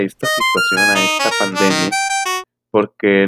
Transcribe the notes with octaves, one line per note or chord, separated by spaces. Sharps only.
D#5
C6
F6
G#5
D#4
C#4
A#4
D4
D#3
G5
G5
F#4